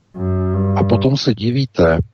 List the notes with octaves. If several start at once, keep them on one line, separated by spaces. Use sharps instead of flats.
F#2
G2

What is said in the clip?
A potom se divíte,